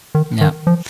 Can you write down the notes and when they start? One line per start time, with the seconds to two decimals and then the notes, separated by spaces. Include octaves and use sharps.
0.15 D#3
0.41 D#3
0.67 F3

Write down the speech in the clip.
Mhm. Ja,